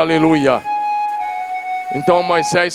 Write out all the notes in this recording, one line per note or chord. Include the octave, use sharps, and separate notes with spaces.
G#5
G#5
F#5
G#5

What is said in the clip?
aleluia. Então Moisés